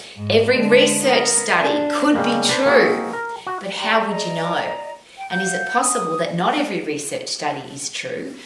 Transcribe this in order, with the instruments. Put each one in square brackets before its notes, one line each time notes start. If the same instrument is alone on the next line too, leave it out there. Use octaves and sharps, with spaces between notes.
[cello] G#2
D3 G#3
B3 A#4
D4
[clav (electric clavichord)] C#3 G3 G#3 A#3
D4 B4 C5
A#3 C4 D#4 F#4 G#4
A#4
F#4
[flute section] G4 D5 G5 A#5
D5 D#5 A#5
G5
F5 F#5 G6
D#6